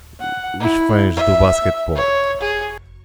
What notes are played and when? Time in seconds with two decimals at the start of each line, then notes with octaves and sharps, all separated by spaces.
0.20 F#5
0.60 E4
1.17 E5
1.96 C#5
2.41 G#4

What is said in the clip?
os fãs do basquetebol.